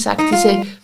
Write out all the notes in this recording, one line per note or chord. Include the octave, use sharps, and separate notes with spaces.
D#4
F4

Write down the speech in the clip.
sage, diese